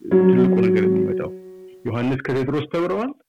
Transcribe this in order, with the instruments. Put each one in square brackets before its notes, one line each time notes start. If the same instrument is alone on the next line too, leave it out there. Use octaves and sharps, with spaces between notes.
[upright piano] F#3